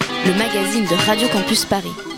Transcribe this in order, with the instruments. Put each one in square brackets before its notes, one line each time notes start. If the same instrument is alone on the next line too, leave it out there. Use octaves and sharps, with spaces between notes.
[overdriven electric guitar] B3 [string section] G4
[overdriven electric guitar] C#4
[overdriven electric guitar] C#4 [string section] G#4
[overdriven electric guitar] D#4
[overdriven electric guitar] D#4 [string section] A#4
[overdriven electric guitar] C#4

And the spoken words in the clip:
le magazine de Radio Campus Paris.